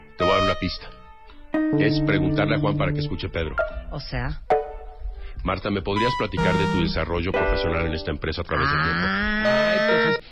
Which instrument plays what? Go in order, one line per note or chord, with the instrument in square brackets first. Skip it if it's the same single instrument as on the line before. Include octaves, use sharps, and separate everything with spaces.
[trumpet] D#5
[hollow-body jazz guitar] D#4
[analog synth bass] D3
[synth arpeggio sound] D#5 E5 F6
A4 D5 D#5 F#5
[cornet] B5
[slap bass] E3 F3 G3 [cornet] A#4
[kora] D4 G4 [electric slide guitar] B4 E5
[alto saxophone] D#5
[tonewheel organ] A#4